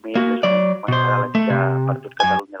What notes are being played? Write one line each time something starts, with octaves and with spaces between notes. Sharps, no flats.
A#3 F#4
F#3 D5
B2 C5
A3
C3
F#2 G#5